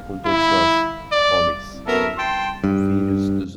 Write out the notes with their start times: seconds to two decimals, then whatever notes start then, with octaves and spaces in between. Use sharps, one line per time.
0.25 E4
1.12 D5
1.87 F#2 B3 A4 A#4 E5
2.18 G5 A5 C6
2.64 G2